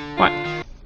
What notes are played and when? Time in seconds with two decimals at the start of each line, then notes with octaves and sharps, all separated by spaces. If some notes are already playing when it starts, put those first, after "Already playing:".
Already playing: D3
0.17 F4
0.45 D#3